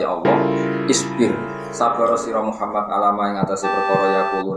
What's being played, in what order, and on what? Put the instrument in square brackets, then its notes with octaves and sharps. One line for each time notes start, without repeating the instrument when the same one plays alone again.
[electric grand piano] C#3 G3 E4 F4 A4 A#4
[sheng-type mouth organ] G4 A5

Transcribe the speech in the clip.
Allah, isbir sabar sira Muhammad alama yang atas perkara yakulun